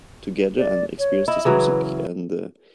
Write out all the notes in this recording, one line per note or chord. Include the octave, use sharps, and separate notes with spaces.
D5
C#5
E4 D#5
C#3 E3 F#3 B4